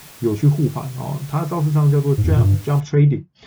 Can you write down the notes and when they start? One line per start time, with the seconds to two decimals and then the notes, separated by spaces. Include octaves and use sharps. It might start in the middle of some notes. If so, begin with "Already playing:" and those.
2.18 G#2
2.24 E2
2.30 F#2
2.36 A#2
2.42 G2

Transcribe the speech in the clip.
有去护盘哦，它造市商叫做 Jump Jump Trading，